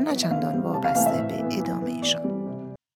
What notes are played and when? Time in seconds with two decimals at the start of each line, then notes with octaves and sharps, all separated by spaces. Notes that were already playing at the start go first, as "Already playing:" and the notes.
Already playing: E3 E5
0.10 B3
0.23 E5
0.31 D3 F5
0.53 G3 C4
0.74 C3 A5
0.84 F5
0.95 E3 A3 C4 F5
1.06 E5
1.16 A2
1.39 E3 B3
1.60 E3
1.82 B3
2.02 E3 D5
2.24 G3 C4
2.46 C3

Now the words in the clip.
نه چندان وابسته به ادامهشان.